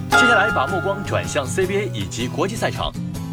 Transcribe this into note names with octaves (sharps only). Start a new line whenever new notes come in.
G#4 F5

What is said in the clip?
接下来把目光转向 CBA 以及国际赛场。